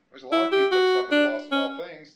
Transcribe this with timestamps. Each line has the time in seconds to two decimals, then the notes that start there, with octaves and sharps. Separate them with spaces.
0.32 E4
0.52 G4
0.72 F#4
1.11 D4
1.52 C#4